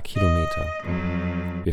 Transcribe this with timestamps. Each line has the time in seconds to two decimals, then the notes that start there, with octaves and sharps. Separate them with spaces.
0.15 D#5
0.82 F2 F#3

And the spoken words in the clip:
Kilometer. Wir